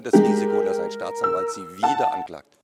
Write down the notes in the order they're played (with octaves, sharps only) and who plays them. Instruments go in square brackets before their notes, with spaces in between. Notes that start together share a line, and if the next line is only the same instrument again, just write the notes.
[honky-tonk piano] G#3 G4 [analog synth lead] A#4
[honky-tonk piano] E6
F#5 A5